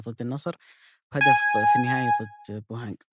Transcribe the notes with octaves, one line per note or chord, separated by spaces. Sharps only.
G#5